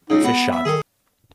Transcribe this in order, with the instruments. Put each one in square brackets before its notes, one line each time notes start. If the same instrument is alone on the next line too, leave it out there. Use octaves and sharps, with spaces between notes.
[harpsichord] C#2 C#3 [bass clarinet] D#4
[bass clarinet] B3 [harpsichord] F#4
[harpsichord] E5
[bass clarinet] D#3 [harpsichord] G#4 A4